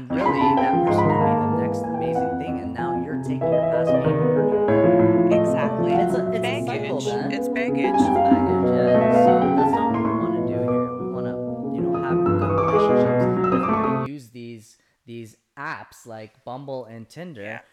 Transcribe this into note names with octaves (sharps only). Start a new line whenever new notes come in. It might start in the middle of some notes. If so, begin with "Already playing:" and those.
F2
C6
C#3 B5
C#3 A5
C4 G5
F3
G#2 C6
B5
D#3 A#5
A#3 A5
G#2
E3
A#3
E3 G#5
G5
E3
G5
F2 F#5
F2
F2
F2
F3 G#5
F2
C3
C3
E3 E5
D#5
E3 E5
E3 D#5
C3 D#5
D5
D#3
B3
G#3
G#3
A2 C#5
F3
A2
F3
A3 D#5
C3 D#5
A3 D5
F3
F5
F#3 F#5
F#3 E5
A#2 E5
A#2
C3
G#3
C3
G#3
C#3
B3
B3
C#3
G3 G#5
G#5
F#2
G5
G3 F5
F#2
F#3
B2
B2
D#5
A3
E5
B3 F5
F#3 F#5
C#3 G5
C#3 A5
A5
A#3 A#5
A2
C6
A2 C#6
F3
B2
B2
B3 D6
B3
F#3
B2
B2
A#3
C#3
F3
F3 D#6
F3 D#6
G2 E6
E3 D#6
C#6
E3 D6
C#6
D6
G#3
D#6
B2
B2
F#3
F#3
E6
C4 D#6
D6
A3
C#6
C3 D#6